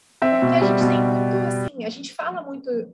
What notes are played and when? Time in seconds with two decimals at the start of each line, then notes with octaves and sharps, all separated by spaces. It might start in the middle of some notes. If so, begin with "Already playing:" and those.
0.22 C4 E5
0.42 B2
0.62 G3
0.81 B2